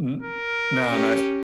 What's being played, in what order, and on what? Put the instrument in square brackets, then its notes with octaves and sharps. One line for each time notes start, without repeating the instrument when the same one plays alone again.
[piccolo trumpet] A#4
[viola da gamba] C#4 G4